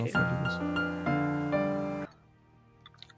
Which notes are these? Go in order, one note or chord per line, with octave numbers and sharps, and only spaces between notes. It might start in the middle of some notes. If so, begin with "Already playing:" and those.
F2 F6
F6
D4
F6
D3 F5
G3 D5